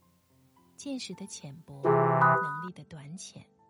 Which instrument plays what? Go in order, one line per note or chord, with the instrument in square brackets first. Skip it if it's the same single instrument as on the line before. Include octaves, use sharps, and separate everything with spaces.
[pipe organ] C3 E3 [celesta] F4 G#4
[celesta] B5 D#6 F#6